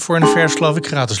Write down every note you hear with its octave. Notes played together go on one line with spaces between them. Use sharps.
C#4 D#4 G#4 C6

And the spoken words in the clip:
Foreign Affairs geloof ik gratis